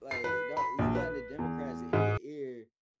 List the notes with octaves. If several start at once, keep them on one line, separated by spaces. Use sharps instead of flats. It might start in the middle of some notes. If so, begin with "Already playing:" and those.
C7
B4
B5
A#1
B4
E2
G#2